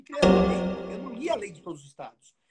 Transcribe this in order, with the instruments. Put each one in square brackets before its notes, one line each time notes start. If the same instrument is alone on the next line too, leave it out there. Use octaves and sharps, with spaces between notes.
[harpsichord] F#3 C4 F#4 G4 A#4